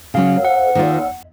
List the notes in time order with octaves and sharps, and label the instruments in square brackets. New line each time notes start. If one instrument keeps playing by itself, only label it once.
[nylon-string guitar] C#3 F#3 C#4 [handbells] F5
[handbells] F#5
[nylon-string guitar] D#3 A#3 F4